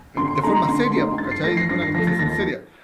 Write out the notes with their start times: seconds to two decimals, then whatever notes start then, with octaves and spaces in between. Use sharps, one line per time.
0.17 D3 C6
0.31 C6
0.43 A3 D#4 A#5
0.56 C6
0.68 D3 C6
0.93 A3 D#4
1.18 G2 A6
1.31 C7
1.44 F3 A3 A#6
1.57 C7
1.69 G2 A#6
1.82 C7
1.94 F3 A3 A#6
2.07 A6
2.19 D#2 A#6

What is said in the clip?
mm, de forma seria, pues, ¿cachai? En una conversación seria.